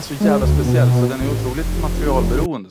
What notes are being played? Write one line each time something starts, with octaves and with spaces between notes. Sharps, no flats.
G#3
D2
B2
A1
F1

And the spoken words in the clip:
så jävla speciell så den är otroligt materialberoende.